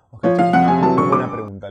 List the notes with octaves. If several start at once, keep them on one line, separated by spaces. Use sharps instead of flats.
F3 C#5
F3 F5
F2 F#5
C3 G#5
F#3 A5
E1 C#6
E1 D6